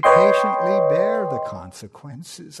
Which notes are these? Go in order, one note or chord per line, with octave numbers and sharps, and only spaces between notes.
B4 C#5 D#5 G5 C6